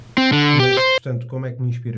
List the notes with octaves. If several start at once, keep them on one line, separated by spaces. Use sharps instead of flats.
C4
D3
G4
C5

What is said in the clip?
mas, portanto, como é que me inspira?